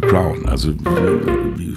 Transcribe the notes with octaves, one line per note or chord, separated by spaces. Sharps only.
A#2 G4
A#1
F3 F4
A#4
G4
A#1 F4